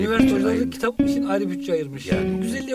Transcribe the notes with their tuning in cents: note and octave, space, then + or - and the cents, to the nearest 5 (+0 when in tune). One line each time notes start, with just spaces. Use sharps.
C4 +10
C#4 +15
F#3 +25